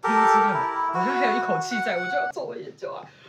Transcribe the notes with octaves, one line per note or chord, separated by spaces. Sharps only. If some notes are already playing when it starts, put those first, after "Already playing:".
G4 A4 A#4
E4
F#4
F#5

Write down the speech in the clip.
不应该吃饭吧？我现在还有一口气在，我就要做我研究啊。